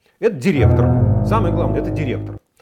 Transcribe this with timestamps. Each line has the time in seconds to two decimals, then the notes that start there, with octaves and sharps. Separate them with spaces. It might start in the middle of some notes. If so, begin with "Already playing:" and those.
0.55 F2 G#2 B2
0.92 G#1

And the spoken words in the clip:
это директор, самое главное, это директор,